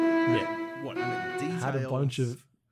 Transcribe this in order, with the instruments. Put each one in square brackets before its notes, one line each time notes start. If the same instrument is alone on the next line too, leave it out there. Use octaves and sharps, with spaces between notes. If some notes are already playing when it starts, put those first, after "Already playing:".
Already playing: [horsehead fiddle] E4
F#4